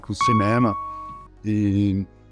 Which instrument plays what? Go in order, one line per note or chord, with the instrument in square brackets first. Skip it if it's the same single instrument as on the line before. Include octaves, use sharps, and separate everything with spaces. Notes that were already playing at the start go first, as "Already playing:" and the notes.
[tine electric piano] C#6